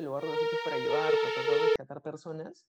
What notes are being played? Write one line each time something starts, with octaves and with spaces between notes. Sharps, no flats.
A#4
A4
A#4